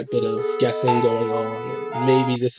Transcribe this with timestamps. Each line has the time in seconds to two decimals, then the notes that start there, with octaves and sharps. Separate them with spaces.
0.08 G#4
0.38 B3 A4
0.69 D#5
0.88 F#5 A5
1.69 G#4
1.92 G#3 G#4 F5 A#5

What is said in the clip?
a bit of guessing going on. And maybe this